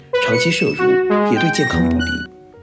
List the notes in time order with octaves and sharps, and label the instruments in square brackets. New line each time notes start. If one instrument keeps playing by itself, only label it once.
[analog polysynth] B4
C#7
E7
F#4
G#3
G5
A#6
E2
F#6